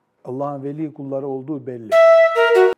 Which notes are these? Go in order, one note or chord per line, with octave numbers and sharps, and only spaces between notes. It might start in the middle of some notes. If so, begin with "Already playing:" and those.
E5
A#4
F#4